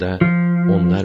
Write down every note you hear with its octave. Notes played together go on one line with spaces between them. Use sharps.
F3